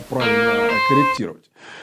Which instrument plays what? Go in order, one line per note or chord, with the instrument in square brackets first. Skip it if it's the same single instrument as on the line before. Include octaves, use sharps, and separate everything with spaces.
[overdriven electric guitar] A#3
C5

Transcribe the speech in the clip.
правильно корректировать.